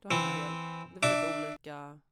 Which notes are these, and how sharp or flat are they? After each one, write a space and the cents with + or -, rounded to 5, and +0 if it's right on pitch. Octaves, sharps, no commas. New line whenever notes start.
E3 +0 C4 +0
D4 +20 E5 +0 D6 -15